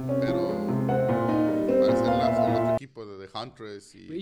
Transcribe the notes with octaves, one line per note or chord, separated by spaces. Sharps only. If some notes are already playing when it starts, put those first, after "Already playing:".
Already playing: C3
C#4
F3
G#3
C3
C4 F#5
A#2
D#4
G3
C4
A#2
B3 F5
A#2 E5
F5
A#2
E5